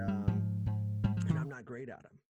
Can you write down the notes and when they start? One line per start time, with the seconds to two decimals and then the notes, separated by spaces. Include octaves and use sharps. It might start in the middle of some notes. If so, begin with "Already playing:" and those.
Already playing: G2
0.08 G3
0.27 G#2 F3
0.66 G#2
1.04 G#2 G3
1.17 F3
1.29 D#3